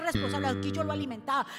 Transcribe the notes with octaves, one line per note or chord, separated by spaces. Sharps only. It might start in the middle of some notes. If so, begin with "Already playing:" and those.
G2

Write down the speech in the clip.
el responsable. Aquí yo lo alimentaba.